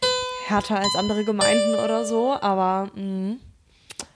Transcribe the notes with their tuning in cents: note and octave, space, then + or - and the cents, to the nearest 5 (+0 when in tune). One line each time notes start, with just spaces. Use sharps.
B4 +35
B5 +40
D5 +5